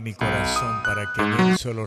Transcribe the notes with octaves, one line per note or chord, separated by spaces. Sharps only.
B1
D#6
F#6
G#2
F#3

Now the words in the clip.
mi corazón para que en él solo